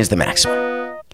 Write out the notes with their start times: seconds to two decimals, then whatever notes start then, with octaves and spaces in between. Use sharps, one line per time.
0.15 F3
0.45 B3 F4 B4 D#5 A#5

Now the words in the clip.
is the maximum.